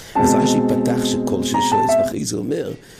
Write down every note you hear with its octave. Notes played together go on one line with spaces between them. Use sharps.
B2 G#3 C4 A5
A#5
A5
E5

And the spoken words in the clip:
אז רש"י פתח שכל ששויס, ואחרי זה אומר,